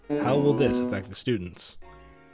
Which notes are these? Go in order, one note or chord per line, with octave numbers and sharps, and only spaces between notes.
D3
G#2
F2
A2
B2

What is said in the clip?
How will this affect the students?